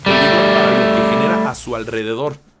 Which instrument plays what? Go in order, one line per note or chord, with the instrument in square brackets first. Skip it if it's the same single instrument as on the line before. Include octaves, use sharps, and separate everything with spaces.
[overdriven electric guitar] G3 A3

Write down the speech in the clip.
peligro para lo que genera a su alrededor,